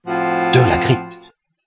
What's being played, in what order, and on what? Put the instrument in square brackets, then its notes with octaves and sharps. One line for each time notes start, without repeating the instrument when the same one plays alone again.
[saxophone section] A2 F3 C4 F4 F#4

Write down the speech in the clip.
de la grippe,